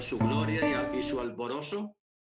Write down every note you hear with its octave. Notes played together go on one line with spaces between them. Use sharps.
A2
D4